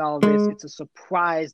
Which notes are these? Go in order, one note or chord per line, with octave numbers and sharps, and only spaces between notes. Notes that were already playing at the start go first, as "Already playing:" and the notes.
G#3